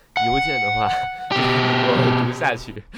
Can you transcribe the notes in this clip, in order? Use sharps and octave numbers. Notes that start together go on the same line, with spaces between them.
F#5
B2 G4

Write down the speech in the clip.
邮件的话，就是我要读下去。